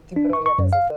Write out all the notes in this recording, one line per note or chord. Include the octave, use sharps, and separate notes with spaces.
D4
C#6
C#6
F#2
F5